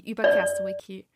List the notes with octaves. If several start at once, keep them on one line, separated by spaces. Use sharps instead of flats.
D5